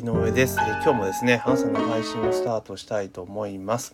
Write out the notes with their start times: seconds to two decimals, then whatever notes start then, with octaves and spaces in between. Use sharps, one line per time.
0.13 F#1 G4
0.57 G#5 A5 F#6
1.48 C4 C#4 A#4
1.75 A3 D#4 C#6
2.23 F#4 C#5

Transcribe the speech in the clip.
井上です。えー、今日もですね、朝の配信をスタートしたいと思います。